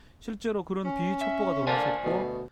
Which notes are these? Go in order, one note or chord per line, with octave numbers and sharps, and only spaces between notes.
C#4
E5
D3 A#3 D4 C5 D5 G#5
D2 B2